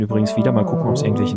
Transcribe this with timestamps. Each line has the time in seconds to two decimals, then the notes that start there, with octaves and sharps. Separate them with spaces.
0.09 G3
0.23 A3
0.38 G3
0.53 G3
0.68 E3
0.83 B2
0.98 D3
1.14 B3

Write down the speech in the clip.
übrigens wieder. Mal gucken, ob es irgendwelche